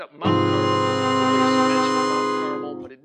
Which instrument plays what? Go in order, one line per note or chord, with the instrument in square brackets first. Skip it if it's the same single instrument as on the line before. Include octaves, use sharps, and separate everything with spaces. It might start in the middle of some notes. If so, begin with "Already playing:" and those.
[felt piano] G#2 C3 F3 [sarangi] C4 [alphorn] G#4 [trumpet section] B4 C6